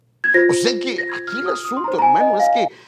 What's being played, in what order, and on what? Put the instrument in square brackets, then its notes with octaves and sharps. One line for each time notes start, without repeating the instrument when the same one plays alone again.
[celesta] G#6
F4 C5 A#6
A#6
G#6
F6
D#6
D#6
C6
D#4 C5 A#5
A#5
G#5
D#5
F5